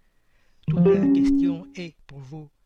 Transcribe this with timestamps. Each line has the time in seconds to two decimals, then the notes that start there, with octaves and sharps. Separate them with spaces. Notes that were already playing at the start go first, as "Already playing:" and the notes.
0.68 D#3
0.77 F3
0.86 G4
0.94 G3
1.03 C#4